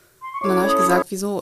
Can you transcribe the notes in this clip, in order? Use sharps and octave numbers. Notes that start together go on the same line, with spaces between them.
C6
C#6
C#4 E4 A4 C#5 D6
D#6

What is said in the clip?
Und dann habe ich gesagt, wieso?